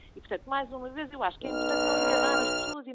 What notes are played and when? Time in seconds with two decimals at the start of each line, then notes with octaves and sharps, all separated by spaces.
1.43 B1 F6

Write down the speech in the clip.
E, portanto, mais uma vez, eu acho que é importante não enganar as pessoas e